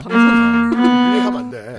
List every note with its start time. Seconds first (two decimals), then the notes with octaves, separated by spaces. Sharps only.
0.10 A#3
0.75 B3